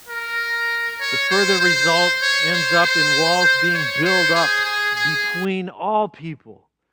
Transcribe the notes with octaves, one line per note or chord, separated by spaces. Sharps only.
A#4
C#5
C5
C5
C#5
C5
C5
C#5
C5
G#4
G#4
G#4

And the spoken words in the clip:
The further result ends up in walls being built up between all people,